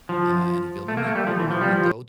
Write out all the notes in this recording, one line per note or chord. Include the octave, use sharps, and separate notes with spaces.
F3
A3
A#3
A3
G3
F3
E3
F3
G3
F3